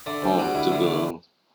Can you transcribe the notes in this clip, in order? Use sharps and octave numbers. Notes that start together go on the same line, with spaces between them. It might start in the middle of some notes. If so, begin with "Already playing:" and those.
D3 D5 E5
D2 C5 D5
G3 F#4 G#4
D2 E4 F#4
D3 D4 E4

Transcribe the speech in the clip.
哦，这个